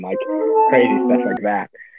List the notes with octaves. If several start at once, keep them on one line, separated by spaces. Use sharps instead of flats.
C5
D#4
A4
A5
C4
F#4
B3
F#5